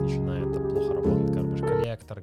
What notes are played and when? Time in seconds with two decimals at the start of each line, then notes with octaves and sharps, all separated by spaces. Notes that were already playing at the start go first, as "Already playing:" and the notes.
Already playing: C#2 C#3 F#3 G#4
0.40 G4
0.53 G#4
0.64 G4
0.75 G#4
0.87 G4
1.04 C#2 C#3 F3 G#3 A4
1.63 A4
1.67 A#4